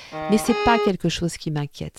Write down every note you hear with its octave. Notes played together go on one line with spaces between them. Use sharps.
D#3
G#4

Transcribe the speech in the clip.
mais c'est pas quelque chose qui m'inquiète.